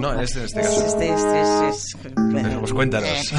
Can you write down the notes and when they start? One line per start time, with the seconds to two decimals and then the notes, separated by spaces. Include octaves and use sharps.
0.54 G#3 A3
1.08 G#3 D#4 G#4
2.17 A2 G4